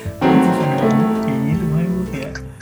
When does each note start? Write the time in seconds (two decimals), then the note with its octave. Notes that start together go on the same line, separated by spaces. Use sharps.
0.21 D#3 F#3 A3 C4
0.82 A3